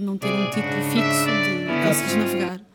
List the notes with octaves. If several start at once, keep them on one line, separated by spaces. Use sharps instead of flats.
C3 G#4 D5
G#2 C#3 D4 F#4
E5
D5
D3 B3 C#4 E4
G#2 C4 F4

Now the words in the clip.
não ter um título fixo de conseguires ah, navegar?